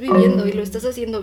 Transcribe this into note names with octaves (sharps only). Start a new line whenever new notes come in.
F#3 G3 F#4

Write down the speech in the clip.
viviendo y lo estás haciendo